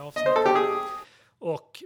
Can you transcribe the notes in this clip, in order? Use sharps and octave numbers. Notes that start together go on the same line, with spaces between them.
D#5
C5
A4
G4
G#4